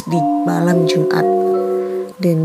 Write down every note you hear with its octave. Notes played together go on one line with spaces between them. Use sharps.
D4 F5 A#5
F#4 C5 E5
G3 A#4 F5
B4 C#5 E6